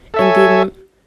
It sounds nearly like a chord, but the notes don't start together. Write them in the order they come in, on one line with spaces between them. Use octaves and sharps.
A4 E5 C#5 G#5